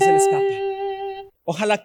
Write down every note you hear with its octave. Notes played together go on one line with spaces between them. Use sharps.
G4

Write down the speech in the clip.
se le escapa. Ojalá